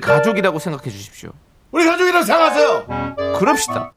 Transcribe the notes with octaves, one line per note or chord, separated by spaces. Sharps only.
A#4 D5 A5
C5 D5 D#5 F#5 G#5
A#4
E2 B2 G3 C#4
F#2 G#4 D5
A4 F#5 A5
A2 B3 D5 E5 C#6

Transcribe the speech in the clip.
가족이라고 생각해 주십시오. 우리 가족이랑 상하세요! 그럽시다.